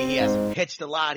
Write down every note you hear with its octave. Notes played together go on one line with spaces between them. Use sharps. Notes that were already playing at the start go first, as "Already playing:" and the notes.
Already playing: C4
G#2